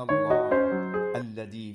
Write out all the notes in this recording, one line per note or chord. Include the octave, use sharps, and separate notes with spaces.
D#3 C#5
F#4 D#5
C#4 C5
F#3
G#4